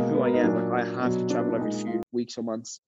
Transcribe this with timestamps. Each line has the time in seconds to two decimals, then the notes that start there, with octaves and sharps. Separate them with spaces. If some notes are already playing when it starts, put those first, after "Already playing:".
Already playing: B2 G#3 A#3
0.14 B3
0.25 A#4
0.34 D#4
0.43 A#2 F#3 D4
1.01 B2 F#3
1.30 D4
1.39 B3
1.48 D4
1.58 A#2 G#3 D#4
1.87 F4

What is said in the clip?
who i am. Like i have to travel every few weeks or months.